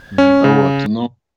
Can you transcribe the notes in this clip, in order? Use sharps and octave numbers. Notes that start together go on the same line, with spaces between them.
C#4
C#3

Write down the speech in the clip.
Mm-hmm. Вот, ну,